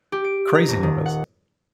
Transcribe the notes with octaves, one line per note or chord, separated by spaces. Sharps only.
G4
D7
A#5
D#1
D#3
F#5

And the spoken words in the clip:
Crazy numbers.